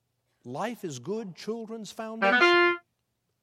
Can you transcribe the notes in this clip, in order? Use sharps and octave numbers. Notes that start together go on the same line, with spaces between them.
G3
B3
F4